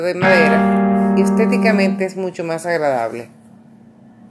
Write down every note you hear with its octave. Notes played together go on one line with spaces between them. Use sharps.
F#3 G3 A#3 F5 G#5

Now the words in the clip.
de madera y estéticamente es mucho más agradable.